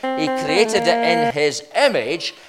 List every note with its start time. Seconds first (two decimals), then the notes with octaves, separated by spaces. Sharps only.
0.03 C4
0.27 C4
0.48 C4
0.57 A#3
0.65 A3
0.74 A#3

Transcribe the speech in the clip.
He created it in His image,